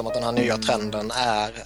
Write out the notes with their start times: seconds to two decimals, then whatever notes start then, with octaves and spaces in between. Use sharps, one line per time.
0.09 D#5
0.37 A2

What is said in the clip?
om att den här nya trenden är